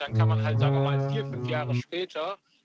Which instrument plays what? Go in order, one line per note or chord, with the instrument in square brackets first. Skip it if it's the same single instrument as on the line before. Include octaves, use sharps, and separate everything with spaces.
[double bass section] A2
C#3
B2